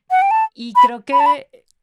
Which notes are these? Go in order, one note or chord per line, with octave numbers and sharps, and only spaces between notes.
F#5
G5
A5
B5
B5
A5
B5